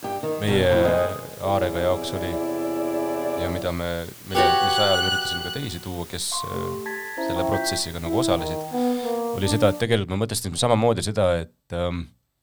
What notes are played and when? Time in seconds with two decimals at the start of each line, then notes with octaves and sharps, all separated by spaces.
0.03 G2 G4
0.23 D#3
0.47 G2 B2 F#3
0.70 A2 F#3 C4 E4
0.84 C4 G#4 D#5
1.43 E2 C3 E4 G#4 C#5 D5
4.35 F#4 G4 B4 C#5 C#6 F#6
6.32 F5 C6 C#6
6.53 A3 G4 A4
6.86 A5 G#6 A6 B6
7.17 C#4 E4 C5 E5 A#5
7.35 E5 G5 C#6
7.54 F4 G6 B6
8.05 E4
8.36 D#3
8.72 B3
9.04 A#3
9.43 D4